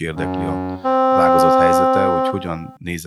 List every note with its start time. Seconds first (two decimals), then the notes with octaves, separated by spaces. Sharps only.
0.16 F#2
0.84 C4